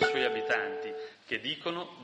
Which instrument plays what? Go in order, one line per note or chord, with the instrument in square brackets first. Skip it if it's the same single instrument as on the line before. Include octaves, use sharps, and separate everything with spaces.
[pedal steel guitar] A4 F#5 F#6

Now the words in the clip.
suoi abitanti, che dicono